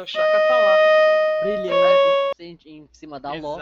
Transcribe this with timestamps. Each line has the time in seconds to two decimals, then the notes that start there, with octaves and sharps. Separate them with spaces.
0.16 D#5
1.69 C#5